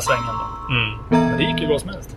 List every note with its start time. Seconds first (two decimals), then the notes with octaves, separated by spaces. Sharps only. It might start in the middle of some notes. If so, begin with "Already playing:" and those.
0.06 A#5 C6 C#6 E6
1.11 E3 B3 A4 E5 A#5 G#6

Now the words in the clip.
svängen. Då. Mm. Men det gick ju bra som helst.